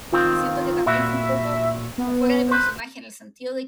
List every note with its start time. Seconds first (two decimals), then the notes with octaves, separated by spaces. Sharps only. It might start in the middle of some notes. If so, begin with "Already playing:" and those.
0.12 D#3 C4 F4
0.86 A#2 E4 F#4 E5
1.98 B3
2.50 B4 C5